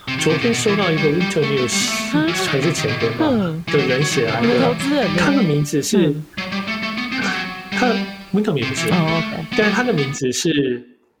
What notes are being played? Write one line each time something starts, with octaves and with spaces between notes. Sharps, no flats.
C3
D#3
C3
B2
B2
E3
F#3
G3
G3
A3
A3
G3
B3
A3
E3
F#3
D#3
C3
D#3
B2
C3
E3
F#3
F#3
F#3
D#3
C3
C3
F#3
E3
F#3
G3
F#3
G3
A3
A3
B3
C4
G3
F#3
G3
C3
E3
G3
A3
B3
F#3
G3
B3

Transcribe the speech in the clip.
昨天收到一个 Winter Muse，还是前天吧？的人写来的投资人，他的名字是他 Winter Muse 不是哦，OK，但是他的名字是